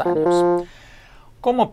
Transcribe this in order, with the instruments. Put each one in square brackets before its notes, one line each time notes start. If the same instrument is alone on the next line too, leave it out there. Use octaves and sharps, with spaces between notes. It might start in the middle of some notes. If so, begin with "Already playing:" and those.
[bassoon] F3
D#3
F3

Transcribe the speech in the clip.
años. ¿Cómo